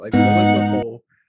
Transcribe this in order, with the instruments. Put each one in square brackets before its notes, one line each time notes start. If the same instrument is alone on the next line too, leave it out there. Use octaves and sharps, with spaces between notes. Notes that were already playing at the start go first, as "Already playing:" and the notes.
[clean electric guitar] G#2 [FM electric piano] B3 [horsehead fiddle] D#4 [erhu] F#5